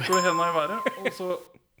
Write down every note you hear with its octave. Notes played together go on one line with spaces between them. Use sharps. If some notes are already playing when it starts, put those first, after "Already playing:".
C6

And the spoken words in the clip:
strekker du hendene i været, og så